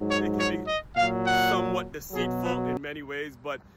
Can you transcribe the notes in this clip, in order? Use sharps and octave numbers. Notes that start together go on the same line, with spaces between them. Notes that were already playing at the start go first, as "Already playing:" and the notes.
Already playing: G#2 F#3
C#5
C#5
D#5
A#2 F#3 F5
F#5
B2 F#3 G#4
B3